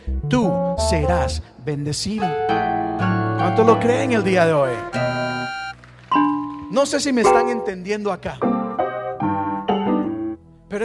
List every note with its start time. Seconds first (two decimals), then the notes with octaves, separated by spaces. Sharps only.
0.07 C2
0.23 D3
0.42 F3 C#4
0.78 D#2 A3
1.03 C4
2.18 G#4 A4 F#5
2.49 A#1 A3 E4 G#4 G5 G6
2.99 A2 F#3 D4 C#5 F6 F#6
3.38 F5 G5 C#6
3.67 C4 D4 E4 B4
4.63 F4
4.93 D#2 B2 E5 G5 F6
6.12 D4 B5 C6
7.24 F#4 G#4 B4 G5 A#5
8.42 G3 A#3 C4 A4 D6
8.79 G4 C5 D#5 F#5
9.20 G2 D#3 G5
9.68 G3 G#4 A4 F#5 F7 F#7
9.86 G3 B3 D4 D#4
10.04 A2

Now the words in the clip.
tú serás bendecido. ¿Cuánto lo creen el día de hoy? No sé si me están entendiendo acá. Pero